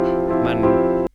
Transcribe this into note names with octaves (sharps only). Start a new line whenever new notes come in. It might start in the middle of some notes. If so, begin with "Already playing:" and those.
Already playing: F3 C4 E4 G4
F3 C4 E4 G4
F3 C4 E4 G4